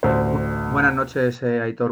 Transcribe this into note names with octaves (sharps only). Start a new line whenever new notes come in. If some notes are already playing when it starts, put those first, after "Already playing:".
A1 D2 C5